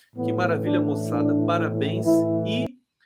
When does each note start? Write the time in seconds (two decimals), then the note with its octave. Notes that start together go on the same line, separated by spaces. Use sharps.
0.16 A2 E3 B3
0.64 D4
1.11 D4
2.05 A2 E3 E4